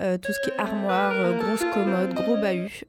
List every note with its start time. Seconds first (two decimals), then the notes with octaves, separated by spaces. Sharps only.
0.25 C#5
0.44 C4
0.64 A3
0.89 B4
1.10 A#4
1.24 A#3
1.40 A4
1.60 F4
1.87 C4
2.16 D#5
2.33 C#4